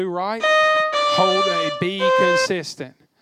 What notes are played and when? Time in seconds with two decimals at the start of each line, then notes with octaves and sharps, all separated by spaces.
0.41 D#5
0.93 D5
2.01 C5